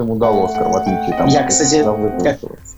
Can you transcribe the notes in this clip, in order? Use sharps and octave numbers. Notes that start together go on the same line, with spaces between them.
A3 F#5
A3 F#5
A3 G5
D#5
C4 F#5
C5
F#5
A3
C4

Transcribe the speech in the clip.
ему дал Оскар, в отличие там, Я, кстати, как,